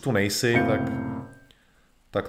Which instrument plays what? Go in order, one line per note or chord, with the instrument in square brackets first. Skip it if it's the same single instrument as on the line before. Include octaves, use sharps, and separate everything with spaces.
[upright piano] F#1 A2 C3 F5 G6 C#7